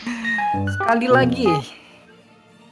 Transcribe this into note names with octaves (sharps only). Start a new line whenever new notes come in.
A#6
G#5
G2
F#6
G4
A#3
B2
F2
G#4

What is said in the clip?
Sekali lagi,